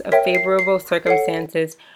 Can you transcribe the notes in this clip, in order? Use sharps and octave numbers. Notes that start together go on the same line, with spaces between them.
A#4 C#5 E5 G5 B6
C7
C7
A4 C#5 F#5 C7